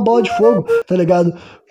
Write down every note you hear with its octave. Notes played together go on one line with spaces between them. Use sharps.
F#4
F5
D5
A#4